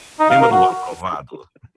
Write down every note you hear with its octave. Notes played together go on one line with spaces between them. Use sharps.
D#4
F5
A#4
F#4